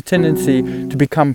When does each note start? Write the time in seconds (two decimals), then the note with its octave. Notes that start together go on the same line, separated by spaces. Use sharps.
0.16 C2 F#3 F#4
0.43 C3
0.71 C3